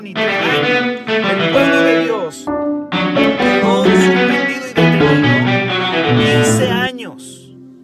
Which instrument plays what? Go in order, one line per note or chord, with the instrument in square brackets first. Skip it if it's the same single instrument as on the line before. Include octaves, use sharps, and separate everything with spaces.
[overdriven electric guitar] A3
G3
E3
D3
B3
A3
G3
E3
[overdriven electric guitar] E3 [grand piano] C#4
[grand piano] D4
[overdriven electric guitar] F#3 [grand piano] D4
[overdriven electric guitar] A3 [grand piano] C#4
[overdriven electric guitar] G3 [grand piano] B3
[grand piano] G3
[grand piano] F#3 [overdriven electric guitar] A3
[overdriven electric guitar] C#4
B3
C#4
[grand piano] E3 [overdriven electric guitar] B3
[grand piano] D3 [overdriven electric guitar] C#4
[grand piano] B2 [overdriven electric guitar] C#4
[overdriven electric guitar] G3
F#3
F#3
E3
D3
[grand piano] B2
[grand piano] A2 [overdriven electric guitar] D3
[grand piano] B2
A2
F#3